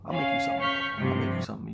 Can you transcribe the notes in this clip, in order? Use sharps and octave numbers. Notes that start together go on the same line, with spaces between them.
C#4 F5
C#6 F6 G6 B6
G2 C3 F3